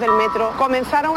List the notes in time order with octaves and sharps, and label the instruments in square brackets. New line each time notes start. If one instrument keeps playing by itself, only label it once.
[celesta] B5 C#6 D6 E6 A#6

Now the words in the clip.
del metro comenzaron